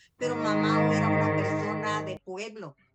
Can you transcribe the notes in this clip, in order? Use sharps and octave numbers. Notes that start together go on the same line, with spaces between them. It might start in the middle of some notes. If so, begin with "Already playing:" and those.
G#2 D#3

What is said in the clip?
pero mamá era una persona de pueblo,